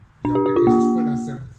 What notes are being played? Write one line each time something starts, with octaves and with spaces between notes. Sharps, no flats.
D4
G4
G4
F4
A#3